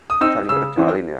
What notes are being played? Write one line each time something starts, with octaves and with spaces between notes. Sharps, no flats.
D#6
C4 D#4 E6
C#3 E6
E3 C4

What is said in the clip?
saling terjalin